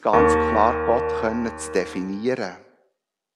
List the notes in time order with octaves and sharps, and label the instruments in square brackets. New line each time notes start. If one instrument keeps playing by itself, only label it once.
[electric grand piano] D#2 A#4 C#6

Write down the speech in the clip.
ganz klar Gott können zu definieren